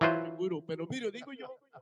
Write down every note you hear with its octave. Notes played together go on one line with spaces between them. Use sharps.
E3 F#3 E4 F4 B4 C5